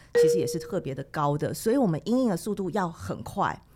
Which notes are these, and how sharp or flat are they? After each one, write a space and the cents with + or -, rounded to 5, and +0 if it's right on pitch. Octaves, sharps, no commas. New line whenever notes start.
A#4 +40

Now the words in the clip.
其实也是特别的高的，所以我们应应的速度要很快。